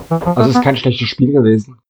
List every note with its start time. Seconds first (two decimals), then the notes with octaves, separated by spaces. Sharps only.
0.11 E3
0.26 F3
0.40 A3
0.54 B3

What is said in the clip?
Also es ist kein schlechtes Spiel gewesen.